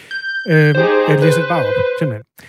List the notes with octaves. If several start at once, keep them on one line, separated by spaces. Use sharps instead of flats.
G6
D#4 G4 G#4 C5
B4 C5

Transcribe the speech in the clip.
Øh, jeg læser det bare op, simpelthen.